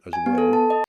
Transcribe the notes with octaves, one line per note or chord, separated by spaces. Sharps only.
G#5
B3
A4
A5
D#5